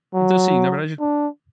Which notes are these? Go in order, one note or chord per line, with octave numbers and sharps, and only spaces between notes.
F#3
D4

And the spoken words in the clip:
Então, assim, na verdade,